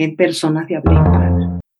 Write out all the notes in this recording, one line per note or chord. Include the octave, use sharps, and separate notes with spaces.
E2
D#3
F2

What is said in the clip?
personas de habla hispana.